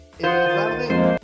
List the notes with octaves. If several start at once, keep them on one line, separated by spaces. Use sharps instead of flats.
F4 C5 F#5 D#6
D#3 A6 D#7
F2 G#3 A#3 C5